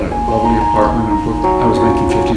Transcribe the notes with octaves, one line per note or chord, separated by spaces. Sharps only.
A#3 G#5
C6
D#4 A#5
G#5
A#3 C6
D#4
F#3
C#4 F4
F#3